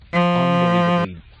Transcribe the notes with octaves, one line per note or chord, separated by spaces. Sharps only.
F3